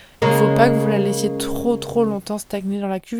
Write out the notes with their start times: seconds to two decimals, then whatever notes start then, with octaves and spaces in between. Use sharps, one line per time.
0.22 C#3 G#3 A#3